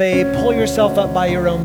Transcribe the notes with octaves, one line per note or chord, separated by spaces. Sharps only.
D2 C#4
D2
D2
D2
D2
D2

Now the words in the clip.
a pull yourself up by your own